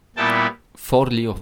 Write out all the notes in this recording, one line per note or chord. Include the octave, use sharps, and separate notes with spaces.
A#2 G3 B3 E4 G5 A5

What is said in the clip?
vor Lyon,